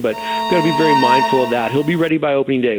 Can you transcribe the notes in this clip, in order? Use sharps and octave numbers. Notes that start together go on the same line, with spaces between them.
A3 A#5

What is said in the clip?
But we've got to be very mindful of that. He'll be ready by opening day.